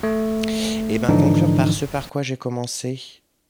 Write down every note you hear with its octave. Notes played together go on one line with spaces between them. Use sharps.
A3
G#2 D3 E3 F3 D4 D#4